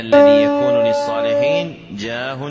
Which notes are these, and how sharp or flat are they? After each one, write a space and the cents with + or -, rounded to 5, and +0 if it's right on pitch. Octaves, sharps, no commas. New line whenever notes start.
D4 -40